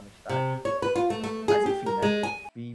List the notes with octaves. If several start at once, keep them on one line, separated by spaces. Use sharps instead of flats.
C3
C#5
B4
F4
A3
A3
G#4
G4
A#4
G#3
G#5